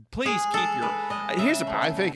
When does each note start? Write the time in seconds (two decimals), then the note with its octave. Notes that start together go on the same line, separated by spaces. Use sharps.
0.25 G#3 G#4
0.54 G#3 A4
0.82 G#3 B4
1.10 G#3 D#5
1.39 C#3 E5
1.67 A3
1.96 B2